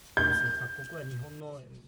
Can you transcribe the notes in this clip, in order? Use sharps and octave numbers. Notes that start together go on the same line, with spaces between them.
G6